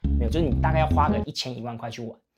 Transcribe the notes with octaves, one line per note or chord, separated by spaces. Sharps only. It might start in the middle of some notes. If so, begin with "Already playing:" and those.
C#2
E1
C2
E2
G#3